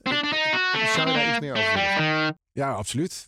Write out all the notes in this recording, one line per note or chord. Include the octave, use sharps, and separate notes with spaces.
C4
D4
D4
D#4
F#4
A3
C4
C4
A#3
A3
G3
D#3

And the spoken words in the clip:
Ik, ik- zou je daar iets meer over willen vertellen? Ja, absoluut.